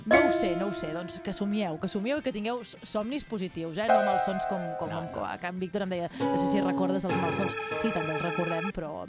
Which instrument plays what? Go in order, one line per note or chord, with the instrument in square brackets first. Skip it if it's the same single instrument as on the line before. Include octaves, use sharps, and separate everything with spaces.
[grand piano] E4 F4 C#7 [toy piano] D#5 F5
[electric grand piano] C5 D#5 E5 F#5 G5
[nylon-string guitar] C#3 C#4 B4
[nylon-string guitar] G2 A#2 C#3 [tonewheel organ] A4 G#5
[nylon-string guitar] D#3